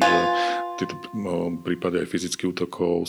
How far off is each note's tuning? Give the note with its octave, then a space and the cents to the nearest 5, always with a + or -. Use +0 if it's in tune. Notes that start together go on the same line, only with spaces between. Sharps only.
F4 +5 B4 +0 G#5 +0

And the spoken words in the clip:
že tieto prípady aj fyzických útokov